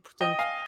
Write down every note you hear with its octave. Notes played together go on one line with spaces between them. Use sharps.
D#5 G5 D#6 A#6 D#7 G7
F5 G#5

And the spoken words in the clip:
Portanto,